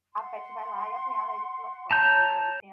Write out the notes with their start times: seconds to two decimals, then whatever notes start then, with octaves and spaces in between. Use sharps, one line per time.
0.14 F#5 C6
1.91 C#5 A5 A#5 G6